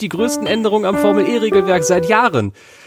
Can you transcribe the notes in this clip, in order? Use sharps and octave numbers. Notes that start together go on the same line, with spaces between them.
D4
G7
D4
G4
B4
B4